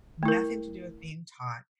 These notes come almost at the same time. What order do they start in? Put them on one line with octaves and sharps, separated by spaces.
A3 E4 A#4